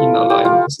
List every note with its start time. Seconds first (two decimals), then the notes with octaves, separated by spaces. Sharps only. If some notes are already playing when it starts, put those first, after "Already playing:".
Already playing: F3 E4 F4 A4 B4
0.30 G4
0.45 F4